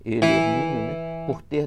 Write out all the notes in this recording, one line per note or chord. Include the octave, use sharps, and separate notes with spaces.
E3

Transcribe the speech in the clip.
ele Hermínio, né, por ter